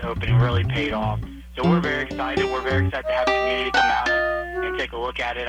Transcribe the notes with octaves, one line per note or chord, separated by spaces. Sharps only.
F3
F#2
B2
C4
F#2
C3
D4
A3
A1
C#4
F3
C3
D4
G4
F#2
D#5
G4
F#5 G5 A5
F4 D#5
F#4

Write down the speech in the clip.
opening really paid off. So we're very excited. We're very excited to have community come out and, and take a look at it.